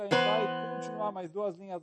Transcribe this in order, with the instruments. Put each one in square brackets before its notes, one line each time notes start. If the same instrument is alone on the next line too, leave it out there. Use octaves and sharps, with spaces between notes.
[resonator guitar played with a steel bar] E3 B3 B4 C5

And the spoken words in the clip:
a gente vai continuar mais duas linhas